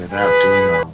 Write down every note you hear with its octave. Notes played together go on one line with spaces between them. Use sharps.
G#4 B4